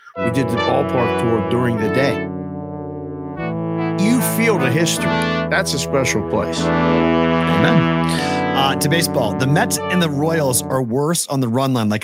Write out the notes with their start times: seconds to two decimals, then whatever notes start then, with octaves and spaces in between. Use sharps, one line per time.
0.17 F#2 E3 B4 E5
0.56 A4 D5
0.97 F#4 B4
1.76 F#2 D3 E4 A4
3.37 A2 E3 D4 F#4
3.77 B3 E4
4.17 A3
4.57 F#3 B3
4.97 E2 E3 A3 D4
6.57 E2 E3 A3 D4
8.17 F#2 D3 B3 E4
9.77 F#2 D3 A4 D5